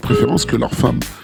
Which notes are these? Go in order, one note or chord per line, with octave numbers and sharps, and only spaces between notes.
G#4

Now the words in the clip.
préférence que leur femme